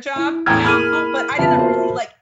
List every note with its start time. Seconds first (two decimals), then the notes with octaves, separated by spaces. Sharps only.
0.16 E4
0.46 E2 A2 G5 A#5 E6 G#6
0.64 A#3 E4 G#4 B5 F6 D#7
1.38 F2 C#3 B3 F4 E5 A5
1.56 A#3 F#4 C5